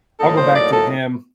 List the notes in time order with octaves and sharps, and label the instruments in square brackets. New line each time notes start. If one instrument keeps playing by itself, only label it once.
[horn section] A2 F#3 A#3 D#4 [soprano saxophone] A4
[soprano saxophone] C5
D5
A4